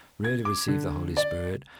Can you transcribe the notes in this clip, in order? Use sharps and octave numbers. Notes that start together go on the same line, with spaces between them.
G#6
D6
D3
D5